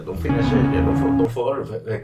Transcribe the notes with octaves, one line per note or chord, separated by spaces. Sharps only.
E2
C#3 C#4
C#2 B3
A#3
C#3
C#4
E2
D3